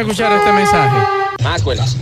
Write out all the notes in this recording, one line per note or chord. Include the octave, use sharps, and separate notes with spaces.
G#4
G4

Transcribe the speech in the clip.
a escuchar este mensaje. Maxwell,